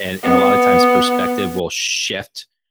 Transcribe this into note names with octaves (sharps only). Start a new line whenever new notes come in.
B3